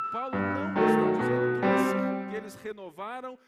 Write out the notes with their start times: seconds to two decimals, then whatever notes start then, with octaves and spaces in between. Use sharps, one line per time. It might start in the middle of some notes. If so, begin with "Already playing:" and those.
Already playing: E6
0.33 G2
0.76 D#3 F#3 A3
1.19 B2
1.63 G3 C4